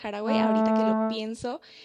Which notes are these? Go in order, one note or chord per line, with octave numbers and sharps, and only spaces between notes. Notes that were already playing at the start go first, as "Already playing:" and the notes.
A3